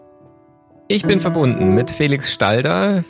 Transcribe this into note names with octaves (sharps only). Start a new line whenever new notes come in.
E3 D4
F#4